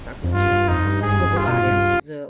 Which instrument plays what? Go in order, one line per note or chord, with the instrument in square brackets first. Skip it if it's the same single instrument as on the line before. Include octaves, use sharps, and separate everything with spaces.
[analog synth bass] F2
[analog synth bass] G2 [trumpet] F4
[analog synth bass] G2
[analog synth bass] F2 [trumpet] D#4
[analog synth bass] G2
[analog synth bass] G#2 [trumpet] G#4
[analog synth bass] G2
F2
G2
[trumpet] F4
[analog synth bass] B2
G#2
G2